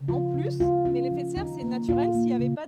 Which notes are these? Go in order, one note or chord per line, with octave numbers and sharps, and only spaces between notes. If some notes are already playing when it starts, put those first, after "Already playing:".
Already playing: C#3
F3 F4
C#3
G#3 F4
C#4 F4
F3
D#3 D#4
A#3
A#2 F4
A#3
C#3